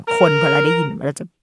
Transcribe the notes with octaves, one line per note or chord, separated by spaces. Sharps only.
A#4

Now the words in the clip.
คนพอเราได้ยินเราจะ